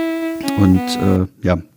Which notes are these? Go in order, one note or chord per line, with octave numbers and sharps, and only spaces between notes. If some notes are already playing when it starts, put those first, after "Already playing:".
Already playing: E4
C#4
B3